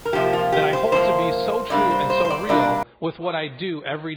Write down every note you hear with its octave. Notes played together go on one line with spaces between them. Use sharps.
A#4
C3 F3 A#3 G4
F4
G4
C5
C3 F3 A#3 C5
C3 G3 A#3 D4 D5
C5
C5
C5
D5
C3 G3 A#3 D4 D5